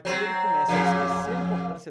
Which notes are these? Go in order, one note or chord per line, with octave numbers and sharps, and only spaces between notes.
F#3 C4
F2 A#2 C#3